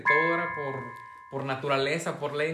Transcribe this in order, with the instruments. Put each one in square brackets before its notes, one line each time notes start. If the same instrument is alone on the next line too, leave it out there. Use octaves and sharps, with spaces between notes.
[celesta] B5 C6 G#6 A6 C7 C#7